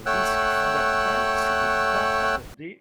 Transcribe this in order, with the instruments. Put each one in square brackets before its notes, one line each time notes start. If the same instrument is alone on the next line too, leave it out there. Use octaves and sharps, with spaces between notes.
[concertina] A3 C#5 F#5 G5 E6 F#6